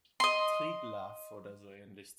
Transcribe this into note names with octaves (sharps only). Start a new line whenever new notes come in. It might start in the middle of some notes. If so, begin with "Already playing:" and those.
D#5 C6